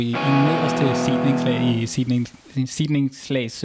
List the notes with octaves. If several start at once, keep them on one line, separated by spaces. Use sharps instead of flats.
B2 E3 C#5 G#5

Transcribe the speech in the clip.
i, i nederste sidningslag i sidning, sidningslags